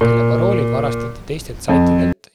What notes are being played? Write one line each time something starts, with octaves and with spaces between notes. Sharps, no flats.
A#2
F2